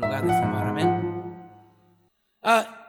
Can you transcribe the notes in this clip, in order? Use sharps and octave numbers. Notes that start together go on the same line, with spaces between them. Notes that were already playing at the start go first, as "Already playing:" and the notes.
G#2 E5
F3
F#5
G#2
G#2
F3 F#5
F3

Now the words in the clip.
lugar de fumar, amén? Ah,